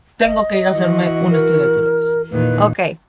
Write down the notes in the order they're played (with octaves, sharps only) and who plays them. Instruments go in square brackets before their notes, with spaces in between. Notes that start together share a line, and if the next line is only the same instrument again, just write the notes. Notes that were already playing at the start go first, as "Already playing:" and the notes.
[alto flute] D#5
[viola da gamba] E3 F#4
[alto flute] A#4
[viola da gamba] E2 A#2 D#3 [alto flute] B4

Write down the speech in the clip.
tengo que ir a hacerme un estudio de tiroides. Ok.